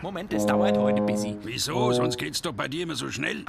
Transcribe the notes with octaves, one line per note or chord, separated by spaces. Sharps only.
G#2
B2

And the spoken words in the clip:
Moment, das dauert heute busy. Wieso? Sonst geht's doch bei dir immer so schnell.